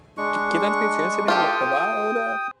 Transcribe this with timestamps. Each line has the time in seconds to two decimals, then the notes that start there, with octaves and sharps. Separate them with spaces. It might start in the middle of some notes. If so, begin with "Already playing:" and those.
0.17 G#3 D4 C#6
1.28 F4 G4 A4 G5 D#6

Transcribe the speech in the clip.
¿qué, qué tanta incidencia tienen los papás ahora